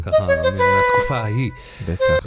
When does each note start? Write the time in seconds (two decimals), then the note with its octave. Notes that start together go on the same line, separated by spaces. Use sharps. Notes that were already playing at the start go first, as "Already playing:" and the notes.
0.12 D#5
0.28 C#5
0.43 C5
0.58 B4
2.00 C5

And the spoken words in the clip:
ככה מהתקופה ההיא. בטח.